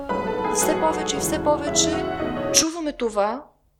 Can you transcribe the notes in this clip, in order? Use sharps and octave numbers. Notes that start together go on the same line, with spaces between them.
G#2 F#3 A3 B4 B5
A4 A5
G#4 G#5
G#2 F#3 A3 F#4 F#5
D#2 C#3 E3 G#3
D#2 C#3 E3 G#3 E4 E5
F#4 F#5
E2 B2 A3 D#4 D#5
C#4 C#5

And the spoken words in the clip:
все повече и все повече чуваме това,